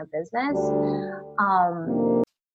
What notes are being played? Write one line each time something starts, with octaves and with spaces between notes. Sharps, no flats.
D2 D3 G3 D4 G4
F2 C3 D#3 A#3 D4